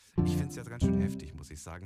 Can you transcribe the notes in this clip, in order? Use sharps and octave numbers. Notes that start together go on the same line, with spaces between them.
F2 D3 F3
F2 C3 G3